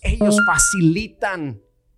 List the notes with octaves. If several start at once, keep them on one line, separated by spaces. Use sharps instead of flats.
G#3
F6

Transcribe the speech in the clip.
ellos facilitan